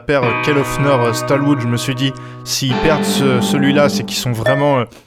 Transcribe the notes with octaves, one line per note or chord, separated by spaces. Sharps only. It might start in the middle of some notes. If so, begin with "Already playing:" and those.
B2 D#4
G#2 G3 A4
D#5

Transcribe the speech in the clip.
paire Kellhoffner-Stallwood, je me suis dit, s'ils perdent celui-là, c'est qu'ils sont vraiment